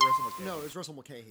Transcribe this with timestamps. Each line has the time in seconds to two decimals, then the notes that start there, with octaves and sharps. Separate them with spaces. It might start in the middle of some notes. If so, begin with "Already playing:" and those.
0.01 C6